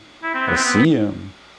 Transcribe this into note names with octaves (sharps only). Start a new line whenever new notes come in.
E4
C4
B3
C4
B3